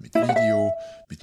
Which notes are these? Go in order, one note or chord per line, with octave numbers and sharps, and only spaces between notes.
E4
D#5
F#5
E5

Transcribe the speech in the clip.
mit Video, mit